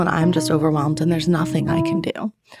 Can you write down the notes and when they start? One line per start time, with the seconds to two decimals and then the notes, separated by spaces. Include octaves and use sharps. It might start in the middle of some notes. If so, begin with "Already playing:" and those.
Already playing: C2
0.21 B2 D#4
0.36 D#4
0.51 C2
0.80 B2
1.10 C2
1.39 C3 D#4
1.68 D#3 E4